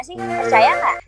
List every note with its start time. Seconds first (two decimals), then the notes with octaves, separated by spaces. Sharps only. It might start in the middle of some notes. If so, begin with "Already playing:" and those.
0.15 A#2 G5
0.29 F5
0.41 A#2 A#4
0.51 C5
0.61 D5
0.71 F5